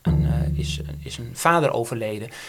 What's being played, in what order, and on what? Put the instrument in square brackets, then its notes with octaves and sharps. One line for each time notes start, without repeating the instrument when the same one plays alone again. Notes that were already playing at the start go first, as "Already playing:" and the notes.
[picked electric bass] D2 D3 E3 F3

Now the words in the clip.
een, eh, is, is een vader overleden.